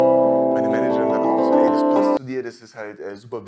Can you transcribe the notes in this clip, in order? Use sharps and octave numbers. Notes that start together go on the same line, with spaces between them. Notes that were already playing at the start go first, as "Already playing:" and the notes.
Already playing: C3 E3 G3
A3
G3
G3
A3
G3
E3
C4
D4
C4
G3